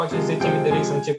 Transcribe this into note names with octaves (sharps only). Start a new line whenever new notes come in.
C3 F3 G#3
C3 F3 G#3 C4 G5
C3 F3 G#3 G#5